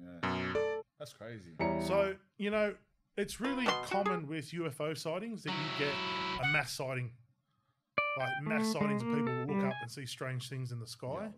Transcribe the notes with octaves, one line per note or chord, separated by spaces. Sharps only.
F#2 B2
A4 D5
E2 G3 E4 C#5 A#5 C#7
F4 B4
B2 B3 D4 C6
F#4
G#4
F#3 E4
F#5
D5
G5
A3
G#3
A#3
A4
G3
G#5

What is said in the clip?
Yeah. That's crazy. So, you know, it's really common with UFO sightings that you get a mass sighting, like mass sightings of people will look Yeah. up and see strange things in the sky.